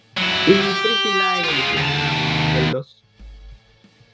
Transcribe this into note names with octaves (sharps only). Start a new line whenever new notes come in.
F#3 E4
G4
G#3 F4
D#2 A5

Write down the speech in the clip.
Y Priscila evoluciona a un nivel 2